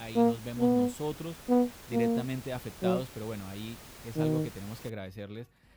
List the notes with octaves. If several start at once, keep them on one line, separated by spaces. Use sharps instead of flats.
A#3
B3
B3
A#3
F#3
D#3